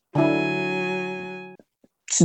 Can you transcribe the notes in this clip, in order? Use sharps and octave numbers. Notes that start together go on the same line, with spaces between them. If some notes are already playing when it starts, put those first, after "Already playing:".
D3 F#3 E4 G#5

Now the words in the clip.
Tu